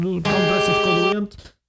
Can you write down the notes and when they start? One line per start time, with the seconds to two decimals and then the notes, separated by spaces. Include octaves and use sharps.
0.25 G#3 G4